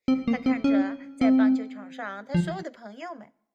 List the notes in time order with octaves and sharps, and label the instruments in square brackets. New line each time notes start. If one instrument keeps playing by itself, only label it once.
[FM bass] C4
A#3
C4
C#4
C4
F3